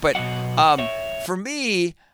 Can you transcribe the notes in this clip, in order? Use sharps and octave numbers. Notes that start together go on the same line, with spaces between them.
B2 F#3 D#5 F#5
C#5 E5